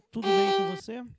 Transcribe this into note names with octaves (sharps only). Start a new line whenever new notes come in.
G4